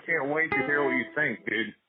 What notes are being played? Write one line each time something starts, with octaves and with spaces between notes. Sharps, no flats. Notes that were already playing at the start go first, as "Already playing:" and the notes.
G#4
C4
E4